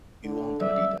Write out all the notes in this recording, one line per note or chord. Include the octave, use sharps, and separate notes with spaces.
D3
F#3 G3 C#4 D5 E5